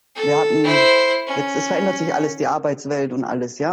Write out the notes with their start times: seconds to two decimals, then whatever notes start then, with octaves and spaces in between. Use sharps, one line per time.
0.16 A4
0.64 E4 C5
1.27 C#4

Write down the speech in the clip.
wir hatten Jetzt, es verändert sich alles, die Arbeitswelt und alles, ja.